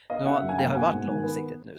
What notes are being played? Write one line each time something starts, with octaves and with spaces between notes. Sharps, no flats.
B3 D#5 F5
C#3 E5 F#5
F#2
G#5
A#3 F5 G5
B2 F#5 G#5
G#2
D#3
B3